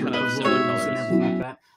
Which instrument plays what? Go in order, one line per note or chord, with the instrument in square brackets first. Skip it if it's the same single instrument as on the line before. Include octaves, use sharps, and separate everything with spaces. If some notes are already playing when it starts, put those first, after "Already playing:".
Already playing: [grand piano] B2 G#3 B3 D#4 F#4
[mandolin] B4 D#5
[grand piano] B2 G#3 B3 D#4 F#4 [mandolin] C#5 E5
[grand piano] B2 F#3 C#4 E4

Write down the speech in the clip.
kind with the robes and everything like that.